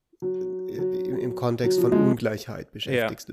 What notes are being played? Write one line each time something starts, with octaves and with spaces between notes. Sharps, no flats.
F#3
F#3
F#3
F3
F3 G#3